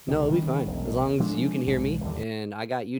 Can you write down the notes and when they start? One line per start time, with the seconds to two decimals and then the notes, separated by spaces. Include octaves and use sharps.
0.08 C#2 C3 D#3
0.30 D#3 G3 C#4
0.66 E1 B1
1.20 F3 G#3 A3 D4
1.67 B1 G#2
2.04 D#2 D3 E3 G3